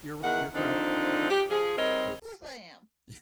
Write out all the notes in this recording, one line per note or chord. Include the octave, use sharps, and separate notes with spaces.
E2 D#3 F#5
D3 D#3 F3 C4 D4 D#4
G4
F3 G#4
G3 C4 D#4 A#4 C#5 D#5